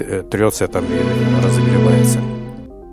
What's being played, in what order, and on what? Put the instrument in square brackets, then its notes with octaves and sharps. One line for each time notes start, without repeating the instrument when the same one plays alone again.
[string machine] B2 A3 B4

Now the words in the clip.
трется там и разогревается.